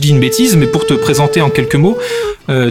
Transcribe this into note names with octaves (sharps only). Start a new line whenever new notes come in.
A4
A#4
B4
A#4
G#4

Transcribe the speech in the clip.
dis une bêtise, mais pour te présenter en quelques mots, euh,